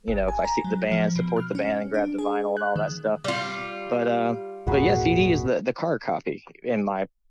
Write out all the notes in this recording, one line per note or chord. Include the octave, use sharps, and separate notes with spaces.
G1
G#5
A#5
F#3
F3
B2
F6
C#4
D4
G#4
F#6
D#3
G3 F4
G#1 E2 A#2 F#4 G#4 B4